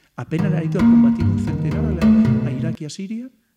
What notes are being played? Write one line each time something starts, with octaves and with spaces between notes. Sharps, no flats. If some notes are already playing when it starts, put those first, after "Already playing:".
D#3
A#3
G2
D#3
D#2
A3
B2